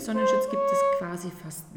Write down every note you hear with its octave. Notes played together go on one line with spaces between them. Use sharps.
C5
C#5